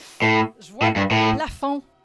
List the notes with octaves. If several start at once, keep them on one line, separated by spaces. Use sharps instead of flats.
A2
A2
G2
A2